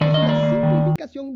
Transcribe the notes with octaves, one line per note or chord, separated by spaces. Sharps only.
D#3 D5
D#5
A#3
D5
A#3
D#3